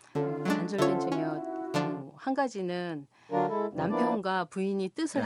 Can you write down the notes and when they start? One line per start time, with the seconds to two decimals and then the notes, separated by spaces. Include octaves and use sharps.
0.15 D3 C#4 F4 A4
0.45 F#3 G#3 D4
0.78 D3 C#4 F4 A4 C5 C#5 E5 F#5
1.12 C#4 D#4 E4 F#4
1.74 D3 F3 D4
3.32 D3 F#3 D4 F4 A#4
3.48 G#3 E4 A4
3.73 F2 C#3 E3 F3 G3
3.89 F3 A#3 B3 D4 E4 D5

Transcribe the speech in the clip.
어, 단절된 증여 뭐 한 가지는 남편과 부인이 뜻을 네.